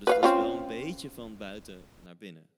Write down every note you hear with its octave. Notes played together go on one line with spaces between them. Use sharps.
B4 C#5 F5
C4 C#4 F4